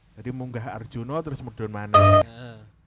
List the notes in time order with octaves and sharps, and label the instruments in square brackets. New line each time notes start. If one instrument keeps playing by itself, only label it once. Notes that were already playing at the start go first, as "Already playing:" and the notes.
[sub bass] G2 [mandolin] D#5